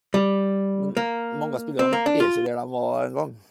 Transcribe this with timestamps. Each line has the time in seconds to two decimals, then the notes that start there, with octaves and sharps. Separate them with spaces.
0.14 G3
0.97 A#3
1.79 C4
1.93 A#3
2.06 D4
2.20 F4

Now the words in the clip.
Men mange av spillerne er ikke der de var en gang.